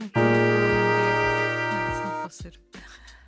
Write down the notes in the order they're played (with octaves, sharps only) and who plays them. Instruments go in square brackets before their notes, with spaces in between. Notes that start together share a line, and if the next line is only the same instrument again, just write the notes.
[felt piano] A#2 [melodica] D#4 A#4 [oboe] G4 [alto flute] G#4